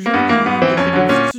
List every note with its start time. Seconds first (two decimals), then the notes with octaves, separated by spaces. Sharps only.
0.06 A#3
0.14 G2 B3
0.29 E3 A#3
0.46 G#2 B3
0.62 E3 C4
0.77 F2 C#4
0.93 D3 F#3
1.09 A#2 C#4